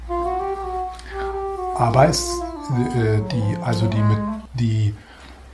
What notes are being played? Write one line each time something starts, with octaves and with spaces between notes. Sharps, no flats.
F4
F#4
G4
G4
F#4
G4
G4
F#4
F4
F4
F4
E4
D4
B3
A3
F#3
E3
F3
F3
F#3
A3
G#3
G#3
A3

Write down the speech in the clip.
Aber es, äh, die, also die, die